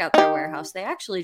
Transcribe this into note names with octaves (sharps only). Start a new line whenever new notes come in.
D#4 G4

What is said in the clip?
out their warehouse. They actually